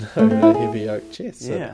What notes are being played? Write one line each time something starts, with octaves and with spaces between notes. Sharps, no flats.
A3
C4
E4
G#4